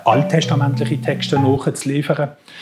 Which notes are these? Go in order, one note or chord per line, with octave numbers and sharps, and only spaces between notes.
F#3 D5
B2
A3
F#3
A2 G#5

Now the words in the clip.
alttestamentliche Texte nachzuliefern,